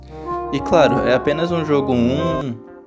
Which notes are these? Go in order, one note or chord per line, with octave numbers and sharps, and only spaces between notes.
D#3
F4
D#3
C#4
C#3
F#4
F#3
F4
D#3
D#3
G#3
F2
C3
C5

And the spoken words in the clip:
E claro, é apenas um jogo 1 um,